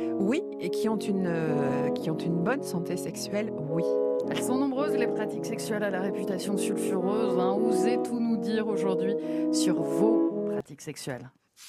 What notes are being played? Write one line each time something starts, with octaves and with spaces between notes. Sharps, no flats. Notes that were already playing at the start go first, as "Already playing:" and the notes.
Already playing: A#2 A#3 E4
G#3 C#4 G#4
C#3 F#3 A#3
G#2 E3 G#3 B3
F#2 C#3 F#3 A#3 D#4
C#3 F#3 C#4
E2 B2 G#3
G#3 C#4 G#4 B4 D#5
E2 B2 G#3 C#4
E2 D#3 G#3 C#4 G#4
E2 C#3 E3
C#3 G#3 B3 E4 A#4
C#3 F#3 A#3 D#4 G#4
C#3 F#3 B3 F#4 B4
E3 B3 D#4 F#4
F#2 D#3 A#3
E3 B3 D#4 A#4
E3 B3 D#4
G#3 C#4 E4 B4
E3 G#3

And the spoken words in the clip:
Oui, et qui ont une euh, qui ont une bonne santé sexuelle, oui. Elles sont nombreuses, les pratiques sexuelles à la réputation sulfureuse. Hein. Osez tout nous dire aujourd'hui sur vos pratiques sexuelles.